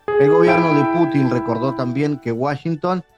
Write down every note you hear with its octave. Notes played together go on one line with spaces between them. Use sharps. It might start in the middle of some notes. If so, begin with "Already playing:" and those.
G#4
E4 E5 G5 D7